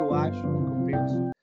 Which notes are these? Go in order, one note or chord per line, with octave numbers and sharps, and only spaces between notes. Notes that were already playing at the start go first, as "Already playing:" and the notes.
Already playing: C5 F5
G2 D3 F3
G1
G2 D3 F3
C2
C3 F3
C2 D5 G5
C3 F3